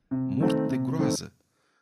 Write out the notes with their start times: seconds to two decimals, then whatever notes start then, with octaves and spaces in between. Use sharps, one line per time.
0.11 C3
0.40 D#3 A3 C4
0.70 C3
0.99 D#3 A3 C4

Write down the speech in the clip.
mort de groază.